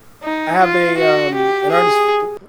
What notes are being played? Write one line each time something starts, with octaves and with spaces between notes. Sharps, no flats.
D#4
F4
F#4
G4
G#4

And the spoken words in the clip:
I have a um, an artist